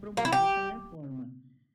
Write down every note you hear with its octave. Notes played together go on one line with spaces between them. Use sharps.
A#3
E4
G4